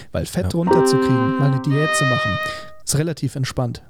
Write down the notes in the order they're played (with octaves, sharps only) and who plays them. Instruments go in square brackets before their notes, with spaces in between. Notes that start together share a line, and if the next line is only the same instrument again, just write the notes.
[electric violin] C4 [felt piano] G4 A#5
[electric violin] D#5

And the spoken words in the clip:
Weil Fett ja. runterzukriegen, mal eine Diät zu machen, ist relativ entspannt.